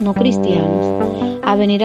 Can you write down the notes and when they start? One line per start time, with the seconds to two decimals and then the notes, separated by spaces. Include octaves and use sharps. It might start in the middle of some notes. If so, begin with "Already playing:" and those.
0.16 G2 G3
1.00 A3
1.21 B3
1.43 C4